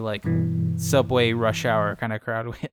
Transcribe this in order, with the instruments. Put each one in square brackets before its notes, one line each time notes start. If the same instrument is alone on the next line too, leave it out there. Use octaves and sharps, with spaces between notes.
[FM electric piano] G2 B2 E3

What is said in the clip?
like subway rush hour kind of crowd